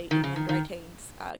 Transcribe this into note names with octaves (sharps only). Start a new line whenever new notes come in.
D#3
C#3
D#3
D#3